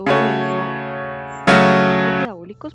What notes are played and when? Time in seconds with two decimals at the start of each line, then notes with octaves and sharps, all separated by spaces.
0.06 C#3 A3 F#4 C#5
1.47 C#3 F#3 A3 C#4 F#4